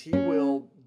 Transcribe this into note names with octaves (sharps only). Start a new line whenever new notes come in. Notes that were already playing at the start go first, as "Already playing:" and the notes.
C#4